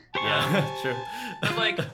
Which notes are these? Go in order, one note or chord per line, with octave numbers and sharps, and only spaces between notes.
G4 C5 G#5 A5 C#6
F4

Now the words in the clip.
Yeah, true. But like